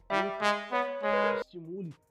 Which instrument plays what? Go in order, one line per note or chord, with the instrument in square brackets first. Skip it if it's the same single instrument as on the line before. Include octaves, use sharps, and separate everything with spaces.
[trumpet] G3 [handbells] E5
[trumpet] G#3
[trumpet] B3 [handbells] C#5
[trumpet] G#3 [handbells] C#5
[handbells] B4
A#4